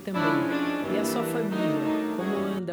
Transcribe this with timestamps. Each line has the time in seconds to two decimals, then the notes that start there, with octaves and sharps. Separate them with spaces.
0.15 F3 G#3 C#4 D4 E4
0.49 D4
0.83 E3 G3 A#3 D4
1.50 D#3 F#3 A3 D4 D#4
1.85 D#4
2.18 E3 G#3 C#4 F#4 G#4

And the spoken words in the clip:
também. E a sua família? Como anda